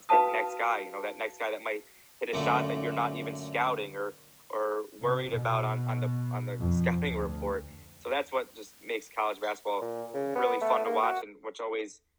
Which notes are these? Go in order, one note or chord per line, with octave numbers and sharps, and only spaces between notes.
F#4 B4 F5 G5 A5 D#6
F#2 A#2 D3 A3
C3
B2
F2
D2
A#2
C#3
B3
A3
A#3
F#4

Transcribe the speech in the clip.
It's that next guy, you know, that next guy that might hit a shot that you're not even scouting or or worried about on, on the on the scouting report. So that's what just makes college basketball really fun to watch and which always